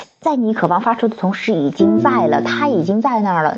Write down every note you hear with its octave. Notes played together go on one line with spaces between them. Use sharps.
E4
A#2